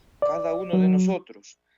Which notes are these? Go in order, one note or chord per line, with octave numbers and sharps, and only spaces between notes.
D5
F#3